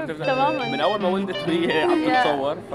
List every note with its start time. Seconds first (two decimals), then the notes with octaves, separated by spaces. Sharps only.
0.24 C5
0.61 G5
0.83 D#5
1.00 G3
1.35 D5
1.48 F#3
1.71 A#5
1.89 D#4
2.14 D5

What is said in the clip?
تفتح. تماما من أول ما ولدت وهي عم. تتصور ف...